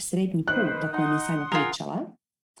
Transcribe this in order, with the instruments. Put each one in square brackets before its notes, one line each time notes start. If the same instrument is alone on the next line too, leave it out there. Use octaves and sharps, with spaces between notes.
[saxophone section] D#3 [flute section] B4 C5 [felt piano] F#6
[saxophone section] D#4 [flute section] F#5 C6 D#6
[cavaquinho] F4 A#4 [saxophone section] G#4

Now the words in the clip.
srednji put o kojem je Sanja pričala.